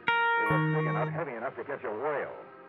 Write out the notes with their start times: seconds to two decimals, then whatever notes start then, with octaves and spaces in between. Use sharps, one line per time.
0.08 A#4
0.46 D#3 C#6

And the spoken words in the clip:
They were big enough, heavy enough to catch a whale.